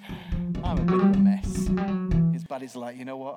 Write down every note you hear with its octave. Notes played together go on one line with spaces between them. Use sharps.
F3
F3
E3
F3
F3
F#3
G3
G3
F#3
F#3
F#3
G3
F#3
E3